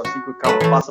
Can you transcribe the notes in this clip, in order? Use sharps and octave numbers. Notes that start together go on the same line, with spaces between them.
F#4
F#3 A3 B4
E3 A3